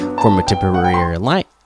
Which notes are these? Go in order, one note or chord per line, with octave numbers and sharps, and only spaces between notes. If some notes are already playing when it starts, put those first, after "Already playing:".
Already playing: G2 F#3 B3 D4
A5
G5
F#5
G5
C6